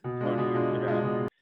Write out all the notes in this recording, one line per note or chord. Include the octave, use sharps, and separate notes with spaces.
B2
G#3 D4 F4
B2
G#3 D4 F4
B2
G#3 D4 F4
B2